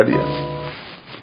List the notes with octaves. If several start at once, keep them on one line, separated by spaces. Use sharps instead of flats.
C#2 D3 F4 B4 D#5 B5